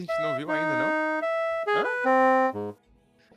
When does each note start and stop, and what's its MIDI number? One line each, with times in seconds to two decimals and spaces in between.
0.09 0.37 76
0.48 1.20 63
1.22 1.63 76
1.67 1.82 68
1.84 2.05 71
2.05 2.50 60
2.54 2.70 44